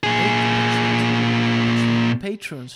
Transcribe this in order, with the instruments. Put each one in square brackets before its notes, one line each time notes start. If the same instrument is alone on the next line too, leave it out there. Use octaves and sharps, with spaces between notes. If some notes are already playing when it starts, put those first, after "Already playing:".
[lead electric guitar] A#2 G#4